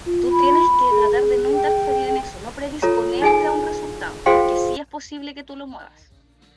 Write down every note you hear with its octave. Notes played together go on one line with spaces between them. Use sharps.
F4
B5
G#4
G5
F4 A4 C#5 A#5
D#4 G#4 G#5
F4 G#4 C5 F5 G5 C6